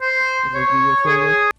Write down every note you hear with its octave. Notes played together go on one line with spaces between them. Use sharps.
C5
C#5
G#4